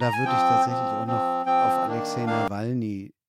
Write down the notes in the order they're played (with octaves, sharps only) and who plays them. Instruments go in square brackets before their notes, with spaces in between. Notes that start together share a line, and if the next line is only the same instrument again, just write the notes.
[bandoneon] A#5
G#5
F3 C4 G5
F3 C4
F3 C4
F3 C4 G5
D#3 A#3 D4
D#3 A#3 D4 F5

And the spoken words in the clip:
da würde ich tatsächlich auch noch auf Alexei Nawalny